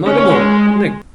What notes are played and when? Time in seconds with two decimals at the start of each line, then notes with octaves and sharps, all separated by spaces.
0.07 C#4
0.18 C#4
0.30 G#3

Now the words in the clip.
まあでもね